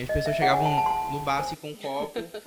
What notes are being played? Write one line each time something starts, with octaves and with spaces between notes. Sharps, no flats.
D#5
E5
E4 G#4 C#5 F#5
G#5
A5
A5
C6
A5
C5 G#5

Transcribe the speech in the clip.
As pessoas chegavam no bar assim, com um copo